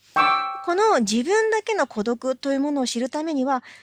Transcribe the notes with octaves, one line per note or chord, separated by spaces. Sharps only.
G5 C#6 D6 E6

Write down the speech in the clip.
この自分だけの孤独というものを知るためには、